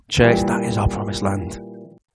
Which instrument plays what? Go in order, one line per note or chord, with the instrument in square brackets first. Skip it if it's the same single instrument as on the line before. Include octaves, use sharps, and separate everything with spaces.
[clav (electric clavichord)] A#2 E3 G3